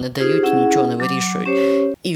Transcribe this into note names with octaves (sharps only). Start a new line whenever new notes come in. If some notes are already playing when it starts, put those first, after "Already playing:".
D#4 F4 G4 G#4 C5
C#4 E4 G#4 F#5
F#3 D6
C#4 G4 C5 C#5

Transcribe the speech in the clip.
не дають, нічого не вирішують. І